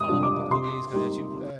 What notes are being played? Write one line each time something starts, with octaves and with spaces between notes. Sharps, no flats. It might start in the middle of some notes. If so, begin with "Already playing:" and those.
Already playing: F2 D#6
C3 G3 D4 F4
D6
C3 C6
G3 A#3 D#4